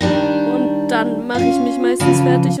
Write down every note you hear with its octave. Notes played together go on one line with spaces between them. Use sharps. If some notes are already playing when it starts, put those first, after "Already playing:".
D#3 G3 D4
C#4 F4 F5
C#3 E3 F3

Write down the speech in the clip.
Und dann mache ich mich meistens fertig